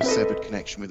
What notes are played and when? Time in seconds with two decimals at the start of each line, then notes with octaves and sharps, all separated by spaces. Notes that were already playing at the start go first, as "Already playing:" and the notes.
0.01 E5
0.03 C4
0.06 B4
0.08 D#5
0.11 A4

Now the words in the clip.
of severed connection with